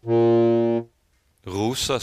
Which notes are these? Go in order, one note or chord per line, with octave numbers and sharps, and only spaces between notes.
A#2